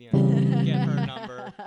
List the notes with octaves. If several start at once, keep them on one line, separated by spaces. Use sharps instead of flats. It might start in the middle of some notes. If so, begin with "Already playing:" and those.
C#3 E3 G3 C4